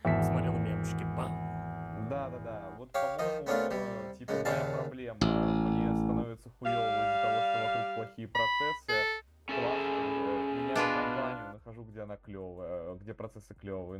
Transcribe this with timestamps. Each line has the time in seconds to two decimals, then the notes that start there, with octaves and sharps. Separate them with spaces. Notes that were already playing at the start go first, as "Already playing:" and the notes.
0.05 G#1 E2 E5 A5 B6
2.94 G4 C#5 F5
3.19 D#3 F3 D#5
3.46 A3 B3 C#4 D4 F4 A#4
3.71 C3 G3
4.28 F#2 C#3 G#3
4.45 D#2 A#2 C#3 G#4 F5 A5
5.21 A1
6.66 G3 F5
8.35 B5
8.88 A4
9.49 C#4 G#4 A4 E5
10.76 B2 D4 F4 B4